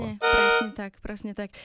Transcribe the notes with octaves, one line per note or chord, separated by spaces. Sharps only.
A#4 D#5 F#5